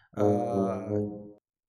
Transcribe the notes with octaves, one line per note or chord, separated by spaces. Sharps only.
G#2
G2
G#2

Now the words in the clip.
э,